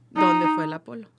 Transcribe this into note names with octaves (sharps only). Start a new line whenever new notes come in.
D#4